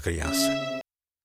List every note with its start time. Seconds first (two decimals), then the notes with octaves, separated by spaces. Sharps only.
0.24 C#3 E5
0.61 C3